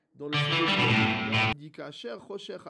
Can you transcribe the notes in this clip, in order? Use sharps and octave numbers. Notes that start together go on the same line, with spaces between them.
D3
E3
G3
B2
A2
A2